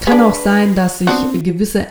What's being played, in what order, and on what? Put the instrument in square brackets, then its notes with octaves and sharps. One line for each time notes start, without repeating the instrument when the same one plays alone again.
[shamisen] D4 G#4 [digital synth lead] B4
[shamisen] B3 D4 F#4 [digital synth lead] C4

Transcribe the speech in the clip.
kann auch sein, dass sich gewisse